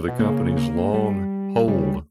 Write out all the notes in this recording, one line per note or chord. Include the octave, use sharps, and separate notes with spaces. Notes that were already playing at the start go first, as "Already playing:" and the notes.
B2
C#3 A#3
A#3
G3
C#3 G3